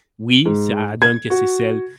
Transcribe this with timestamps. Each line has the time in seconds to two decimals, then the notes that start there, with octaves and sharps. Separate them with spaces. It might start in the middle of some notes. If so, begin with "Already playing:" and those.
0.46 G#2
1.02 G#6
1.30 F#4